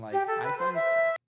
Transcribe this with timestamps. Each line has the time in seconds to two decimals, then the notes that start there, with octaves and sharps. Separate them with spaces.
0.12 G4
0.27 A4
0.43 B4
0.58 C5
0.74 E5